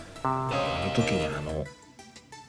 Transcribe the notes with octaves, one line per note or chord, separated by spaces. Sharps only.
C3
C#4 G#4 C5 D#5 F5
D#2 D6